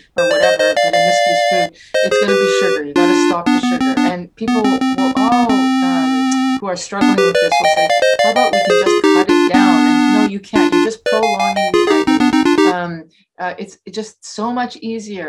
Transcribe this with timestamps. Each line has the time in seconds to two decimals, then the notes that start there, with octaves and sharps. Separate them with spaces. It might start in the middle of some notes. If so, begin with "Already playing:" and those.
0.18 C5
0.31 D5
0.43 C5 D#5
0.59 C5 D#5
0.77 D5 F5
0.93 D5 F5
1.94 C5 D#5
2.11 G#4 C5
2.28 G4 B4
2.96 D4 F4
3.46 B3 D4
3.64 B3
3.81 C4
3.97 B3 D4
4.48 B3
4.64 C4
4.81 C4
4.99 C4
5.16 C4
5.32 B3
5.49 C4
7.01 B3 D4
7.18 G4 B4
7.35 B4 D5
7.52 F5 G#5
7.64 D#5 G5
7.77 D#5 G5
7.90 D5 F5
8.02 C5 D#5
8.19 D5 F5
8.36 D#5 G5
8.53 D5 F5
8.65 D5
8.70 G#4 C5
8.86 F4 G#4
9.04 D#4 G4
9.29 D4 F4
9.54 B3 D4
10.56 D4 F4
10.72 D4 F4
11.06 B4 D5
11.23 F5 G#5
11.39 F5 G#5
11.56 D#5 G5
11.74 F4 G#4
11.87 G#4
11.90 D#4 G4
12.07 C4 D#4
12.20 B3 D4
12.33 C4 D#4
12.45 D4 F4
12.58 D#4 G4